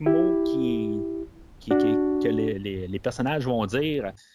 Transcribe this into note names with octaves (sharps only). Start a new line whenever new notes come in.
E4 G4
D4 F#4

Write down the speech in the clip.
mot qui, qui- qui- que les, les- les personnages vont dire.